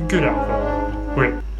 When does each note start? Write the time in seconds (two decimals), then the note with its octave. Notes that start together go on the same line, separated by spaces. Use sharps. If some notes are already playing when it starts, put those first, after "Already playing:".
Already playing: G#2
0.12 G#3 D4
0.35 G#2 C#4
0.48 C#4
0.59 G#2 D4
0.82 G#2
1.06 G#2 D4
1.20 B3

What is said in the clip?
good alpha. Wait,